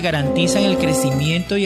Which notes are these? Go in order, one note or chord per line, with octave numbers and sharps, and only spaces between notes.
F#2 C4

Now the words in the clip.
garantizan el crecimiento y